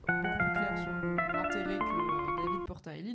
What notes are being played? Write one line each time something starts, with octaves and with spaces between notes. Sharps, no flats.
F3 F#5
G#3 F#5
F3 F5
G#3 F5
F3
F3
F3
F4 E5
F5
D4 E5
E5
F4 F5
D4
A3 C6
C#6
F4 C6
F4 C#6
C6
F4 C#6
C6
F4 C#6